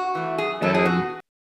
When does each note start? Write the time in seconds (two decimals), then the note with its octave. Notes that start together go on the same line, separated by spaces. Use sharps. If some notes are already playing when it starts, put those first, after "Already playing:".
Already playing: F#4
0.15 E3 A3
0.38 F#2 G#4
0.62 E3 A3 A4
0.74 G#4
0.85 B2 F#4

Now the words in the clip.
um,